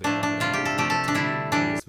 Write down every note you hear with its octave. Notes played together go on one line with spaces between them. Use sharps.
A2 F3 A3 D4
D4
C3 G3 F4
G4
A4
C3 F3 A3 G4
A4
D4
D3 G3 E4
A2 E3 G3 D4